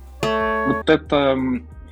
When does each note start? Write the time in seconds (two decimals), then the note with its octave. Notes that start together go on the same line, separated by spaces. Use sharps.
0.23 A3 C#5